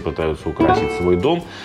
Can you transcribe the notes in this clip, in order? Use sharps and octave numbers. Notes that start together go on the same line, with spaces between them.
E4
F#4
A4